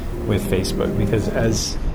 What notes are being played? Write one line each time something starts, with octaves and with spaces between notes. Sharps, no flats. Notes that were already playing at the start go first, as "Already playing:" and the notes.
A#1
G#2 D#3 G3
A#1
G#2 D#3 G3
F1
E2 B2 G#3